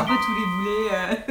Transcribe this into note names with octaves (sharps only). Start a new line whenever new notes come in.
A#5 C6 D#6 B6 D7 G7